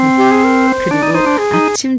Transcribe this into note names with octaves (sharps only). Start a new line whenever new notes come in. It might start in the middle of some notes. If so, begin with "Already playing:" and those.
Already playing: C4
G4
G#4
A#4
C5
D4 D5
D#4
D#4 C5
D4
G#4
D#4